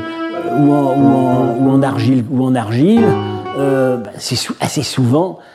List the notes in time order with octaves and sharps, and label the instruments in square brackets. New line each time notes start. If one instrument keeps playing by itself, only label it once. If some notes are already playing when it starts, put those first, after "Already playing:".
Already playing: [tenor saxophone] E4
F4
[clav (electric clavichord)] A#2
C3
C#3
[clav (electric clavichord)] G#2 [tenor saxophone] G4
[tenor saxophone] F#4
F#4
G4